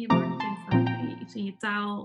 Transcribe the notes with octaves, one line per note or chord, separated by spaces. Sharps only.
C3 F3 A3 C4 A#5 D6
A5 C6
A#2 F3 C4 G5 A#5
G5 A#5